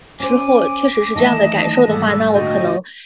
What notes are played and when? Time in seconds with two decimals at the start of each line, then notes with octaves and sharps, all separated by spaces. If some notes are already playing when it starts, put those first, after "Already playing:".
0.20 C#4 C5 G#5 D6
1.16 D#3 E3 A3 D#4 D#5 A5
1.87 G#2 B2 G3 A#3 B3 A4
2.33 A#2 D3 A3 F#4 D#5 G5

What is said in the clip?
之后确实是这样的感受的话，那我可能